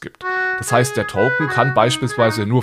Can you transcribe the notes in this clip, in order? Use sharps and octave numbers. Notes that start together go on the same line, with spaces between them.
F#4
G#4
B4
G#4
F#4
D#4
G#4
F#4
D#4